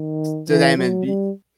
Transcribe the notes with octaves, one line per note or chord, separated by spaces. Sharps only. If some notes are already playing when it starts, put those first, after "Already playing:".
Already playing: D#3
E3
F#3
G3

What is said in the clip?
de la MLB.